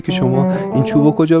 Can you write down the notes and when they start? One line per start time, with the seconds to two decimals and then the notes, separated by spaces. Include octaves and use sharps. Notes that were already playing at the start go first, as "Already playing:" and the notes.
0.09 F#3
0.34 F#3
0.53 G3
0.72 A3
0.91 A3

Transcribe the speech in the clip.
که شما این چوبو کجا